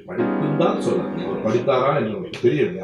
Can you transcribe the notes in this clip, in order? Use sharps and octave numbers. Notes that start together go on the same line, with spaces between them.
G3 B3 C#4 D#4 F4 G#4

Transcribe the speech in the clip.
படித்திருந்தால் சொல்லலாம் அவர் படித்தாரா என்று எனக்கு தெரியவில்லை.